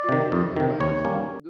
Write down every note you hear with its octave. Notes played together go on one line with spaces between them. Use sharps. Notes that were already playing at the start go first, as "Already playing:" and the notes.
Already playing: D5
C3 D#3
F2
C3 D#3
D#2 C#5
D#3 G3 A#3 C#4